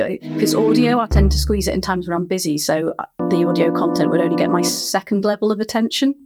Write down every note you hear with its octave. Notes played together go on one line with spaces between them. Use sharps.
D#3 G#3 B3 D#4 E4
C#2 D3
F3 B3 D4